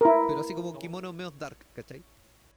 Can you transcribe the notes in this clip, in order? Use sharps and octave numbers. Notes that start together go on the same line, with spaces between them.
E4 A#4